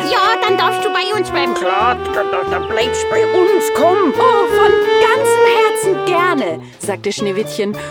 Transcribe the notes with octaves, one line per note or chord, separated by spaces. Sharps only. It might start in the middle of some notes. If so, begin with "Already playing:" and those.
Already playing: F#4
F4
F#4
G4
A4
A#4
G#4
A4
A#4
A4
G4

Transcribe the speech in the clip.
Ja, dann darfst du bei uns bleiben. Klar, da, da, da bleibst bei uns, komm. Oh, von ganzem Herzen gerne, sagte Schneewittchen.